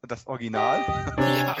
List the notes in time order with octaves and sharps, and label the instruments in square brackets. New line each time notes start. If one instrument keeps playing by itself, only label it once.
[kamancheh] G4 D#5
[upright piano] C3 D4 [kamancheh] C#5 G#5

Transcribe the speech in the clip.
das Original? Ja,